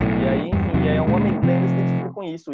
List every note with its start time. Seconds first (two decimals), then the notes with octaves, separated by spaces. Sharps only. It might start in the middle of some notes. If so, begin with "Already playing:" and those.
0.01 B1 A2
0.53 E2 G2
0.74 E2 C3 F#3
1.07 D2 A#2 G#3
1.43 C3 F3 C4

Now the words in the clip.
E aí, enfim, e aí, alguma medida ainda se identifica com isso.